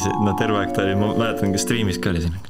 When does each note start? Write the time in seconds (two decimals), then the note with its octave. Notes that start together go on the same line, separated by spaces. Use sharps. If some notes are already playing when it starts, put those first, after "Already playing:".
Already playing: G#3 D4 F4 F#5 A5 B5 C#6
0.09 G#5
0.38 B3 D4 F4 F5
0.67 C#5
0.97 A4
1.57 F#3 B3 F4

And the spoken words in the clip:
see, no terve aeg ta oli, ma mäletan, ka striimis ka oli siin,